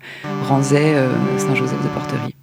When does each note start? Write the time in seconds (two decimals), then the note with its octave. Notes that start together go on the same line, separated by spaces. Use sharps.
0.24 D3 G3
1.20 G3
1.68 F#3